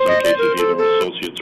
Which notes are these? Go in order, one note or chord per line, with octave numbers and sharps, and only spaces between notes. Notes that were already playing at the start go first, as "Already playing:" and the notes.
Already playing: C5
D#5
D5
A#4
A4
A4